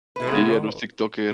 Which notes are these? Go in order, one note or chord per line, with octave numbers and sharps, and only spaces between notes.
G#3 A3 B3 E4 B4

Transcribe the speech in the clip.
No, no, y no. un TikToker.